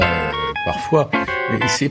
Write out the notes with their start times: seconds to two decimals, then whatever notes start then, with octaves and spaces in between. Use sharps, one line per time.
0.02 G#3 B3 A4 C5 F5
0.33 A#4 C#6
0.56 G#5
1.13 A3 C#4 F4 C5
1.28 F#4 G4 C5 C#5
1.61 B3 E4 B4 A5 C6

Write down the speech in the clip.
euh, parfois, mais c'est